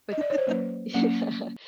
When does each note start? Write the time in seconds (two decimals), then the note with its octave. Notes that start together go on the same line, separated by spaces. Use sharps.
0.12 D#5
0.21 D5
0.30 C#5
0.38 C5
0.47 F#3 A#3 C#4 B4
0.94 F#3 A#3 C#4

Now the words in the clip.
but yeah,